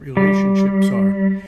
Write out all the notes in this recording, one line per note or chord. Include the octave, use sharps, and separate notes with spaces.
G3